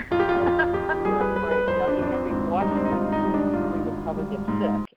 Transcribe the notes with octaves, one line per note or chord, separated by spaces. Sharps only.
F2 F4
G4
F4
F2 F4
F2 G4
G3 G#4
B4
G3 B4
B4
F2 C5
D4
F2 D4
C4
G#1 C4
G3 D#4
D4
C4
D#4
G#1 F4
D#4
G3
D4
G#1 F4
G#1
G3
G#2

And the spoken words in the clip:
because we were afraid you know even if we watched it we would probably get sick.